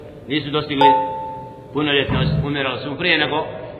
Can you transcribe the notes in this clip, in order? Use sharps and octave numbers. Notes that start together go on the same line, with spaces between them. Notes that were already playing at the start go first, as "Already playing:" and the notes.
C5 A5
D#1 C#2 D#3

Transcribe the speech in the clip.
nisu dostigli punoljetnost, umirali su prije nego,